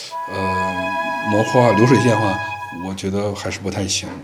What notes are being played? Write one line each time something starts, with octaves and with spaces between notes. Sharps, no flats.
E5 G#5 B5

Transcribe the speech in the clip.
呃，模块化、流水线化，我觉得还是不太行。